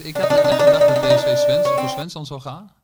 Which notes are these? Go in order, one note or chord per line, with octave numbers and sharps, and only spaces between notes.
D4
D#4
D4
D#4
D4
D#4
D4
D#4
D4
D#4
D4
D#4
D4
D#4
D4
C#4
C4